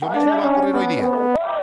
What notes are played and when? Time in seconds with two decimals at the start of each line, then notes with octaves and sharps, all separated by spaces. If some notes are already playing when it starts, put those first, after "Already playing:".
0.15 D4
0.43 C#4
0.73 B3
1.01 B3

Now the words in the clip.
¿Lo mismo va a ocurrir hoy día?